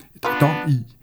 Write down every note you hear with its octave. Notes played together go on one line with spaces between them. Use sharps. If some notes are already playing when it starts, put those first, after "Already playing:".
B3 D4 F4 B4